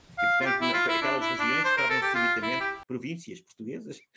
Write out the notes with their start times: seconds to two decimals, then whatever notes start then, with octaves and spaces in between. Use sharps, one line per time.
0.18 F5
0.41 F4
0.46 G4
0.61 E4
0.74 F4
0.88 E4
1.02 D4
1.20 E4
1.39 D4
1.64 C5
1.77 A#4
1.90 A4
2.02 G4
2.14 F4
2.42 E4
2.61 G4